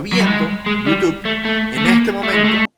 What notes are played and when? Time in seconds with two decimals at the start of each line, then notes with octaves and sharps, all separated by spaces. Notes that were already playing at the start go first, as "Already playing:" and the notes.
0.13 F#3
0.20 G3
0.27 G#3
0.66 G#3
0.86 G3
1.25 A3
1.45 A3
1.78 A3
1.85 A#3
2.23 A3
2.33 G#3
2.44 A3